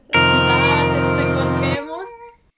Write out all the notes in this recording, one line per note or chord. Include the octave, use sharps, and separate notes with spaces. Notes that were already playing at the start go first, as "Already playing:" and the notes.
F2 C3 D#3 A#4